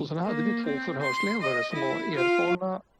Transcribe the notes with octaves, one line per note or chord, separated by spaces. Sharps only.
A#3
C4
C6
D#5
E4
F4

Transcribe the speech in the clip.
Och sen hade vi två förhörsledare som var erfarna,